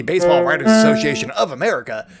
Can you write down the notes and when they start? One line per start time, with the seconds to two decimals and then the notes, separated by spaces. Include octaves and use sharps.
0.20 F3
0.65 A3